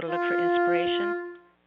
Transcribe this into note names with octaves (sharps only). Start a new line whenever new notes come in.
F4